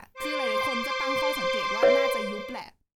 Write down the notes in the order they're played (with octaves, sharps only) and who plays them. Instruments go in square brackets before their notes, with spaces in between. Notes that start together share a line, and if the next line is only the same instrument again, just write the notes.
[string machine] C5 C6 D6
[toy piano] B4 C#5 E5